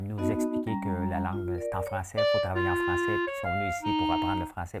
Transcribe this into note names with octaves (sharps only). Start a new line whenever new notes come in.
B3 D#4 F#4 D#5 A5
G3 C#4 A#5
F4
A#4 D5
C#5
D5
F4
C#5
F5
D#4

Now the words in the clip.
nous expliquer que la langue, c'est en français, il faut travailler en français, puis ils sont venus ici pour apprendre le français,